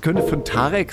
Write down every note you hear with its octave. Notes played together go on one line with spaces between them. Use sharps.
D2 A#2 D3 E3 G#3 A#3
D2 A2 C6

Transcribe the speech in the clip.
könnte von Tarek